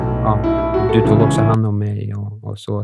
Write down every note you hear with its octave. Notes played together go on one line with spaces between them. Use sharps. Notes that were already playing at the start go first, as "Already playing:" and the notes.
Already playing: B1 A2 F#3
E4
E4
F#4
A4
C#2 C#3 E3 E4
C#4
E4